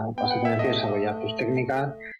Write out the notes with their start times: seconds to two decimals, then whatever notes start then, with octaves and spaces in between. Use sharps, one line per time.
0.17 B3 G5
0.31 F#5
0.45 E5
0.59 A3 D#5
1.02 A3